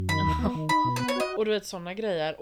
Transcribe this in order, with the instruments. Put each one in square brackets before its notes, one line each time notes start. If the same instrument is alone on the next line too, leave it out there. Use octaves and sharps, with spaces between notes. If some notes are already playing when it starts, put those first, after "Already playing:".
Already playing: [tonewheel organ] F#2
[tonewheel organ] D#3 [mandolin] B5
[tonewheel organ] D#2
B3
D#3
[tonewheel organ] D#4 [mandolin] B5
[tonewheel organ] B2
[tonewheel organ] B3 [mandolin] B4
[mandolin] C#5
[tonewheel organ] F#4 [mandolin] D#5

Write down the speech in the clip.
Ja. Och du vet sådana grejer.